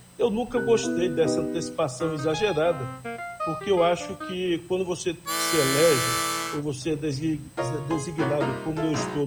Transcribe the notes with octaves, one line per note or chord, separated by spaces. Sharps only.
C3 A#4 F#6
B3 E4
B3 D#4 G4 B4
D#3
D#4
G#5
C4
A#3
F5
D#5
G4
G#4
D4
D#4
E3 A3 D5
F4 A#4 C#5 D#5
G#4 G#5 C6
A2 D#3 F#4 C#5 D6
C3 G3 A#3 D#4 F4
E4 F4 A4
B1 A2 F#3 G#3 D#4